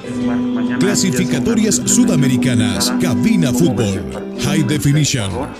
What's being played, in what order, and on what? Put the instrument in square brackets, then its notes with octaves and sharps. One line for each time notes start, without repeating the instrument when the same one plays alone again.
[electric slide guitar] B2 B3 G4 B4
B2 B3 G4 B4
G3 B3 E4 G4
G3 B3 E4 G4
G3 E4 G4
G3 E4 G4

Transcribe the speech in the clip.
Clasificatorias sudamericanas, cabina fútbol, high definition.